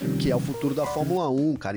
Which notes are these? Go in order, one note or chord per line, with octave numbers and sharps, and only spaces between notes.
C3 D#3 F3 G3 C#4
A#4
D5 F#5 B5 C6
C#3